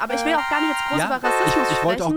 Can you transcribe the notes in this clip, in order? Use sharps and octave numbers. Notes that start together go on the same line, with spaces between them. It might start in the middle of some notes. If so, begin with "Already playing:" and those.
A#3 G5
G5 A#5 C6 F6
F#4 A4 C5 D#5 A5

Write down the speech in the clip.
Aber ich will auch gar nicht jetzt groß über Rassismus ich, ich wollte auch sprechen.